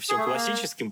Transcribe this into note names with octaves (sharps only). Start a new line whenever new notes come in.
G#4
A3
G#4
A#3